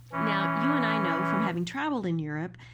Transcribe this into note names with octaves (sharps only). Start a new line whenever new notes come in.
E3 C#4